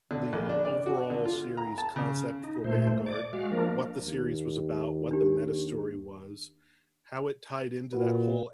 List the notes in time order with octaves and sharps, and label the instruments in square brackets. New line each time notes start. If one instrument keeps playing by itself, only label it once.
[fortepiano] D3
A#1
D4
D5
F#4
D3
F4
A#5
A5
C#3
[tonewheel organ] D#4
A#2 A3 C5
A3
D5 D6
G#3 F#4 F5
F3 A#3 D4 A#4
[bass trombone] D#2
[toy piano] D4 G4
[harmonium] A#2 [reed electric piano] F#4 B4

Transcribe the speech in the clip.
the overall series concept for Vanguard, what the series was about, what the meta story was, how it tied into that whole